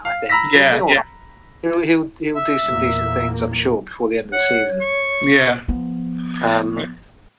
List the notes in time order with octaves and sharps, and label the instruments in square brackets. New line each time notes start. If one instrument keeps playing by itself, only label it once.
[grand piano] F5
A#5 B5 E6 A#6 B6
[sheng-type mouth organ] E5
[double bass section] E2 A#2 A#3
[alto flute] C#5 [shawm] F#5
[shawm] C#6
[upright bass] F3 B3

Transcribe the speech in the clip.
I think. Yeah, He'll, yeah. He'll, he'll he'll do some decent things, I'm sure, before the end of the season. Yeah, Um,